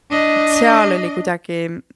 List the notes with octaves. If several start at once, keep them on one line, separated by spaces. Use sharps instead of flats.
D4 D#5